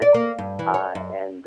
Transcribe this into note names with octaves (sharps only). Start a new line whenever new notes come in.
D5
A#3
G2
E3
C#5
F#2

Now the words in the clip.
it, uh, and